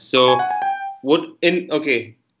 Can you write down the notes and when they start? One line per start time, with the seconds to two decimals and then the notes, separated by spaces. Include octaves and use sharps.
0.17 C#6
0.28 G#5
0.39 F#5
0.51 G#5
0.62 G5